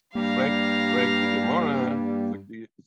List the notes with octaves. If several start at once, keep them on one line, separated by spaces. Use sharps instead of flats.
G2 G3 A#3 F5 A#5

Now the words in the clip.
frag frag the Gemara. The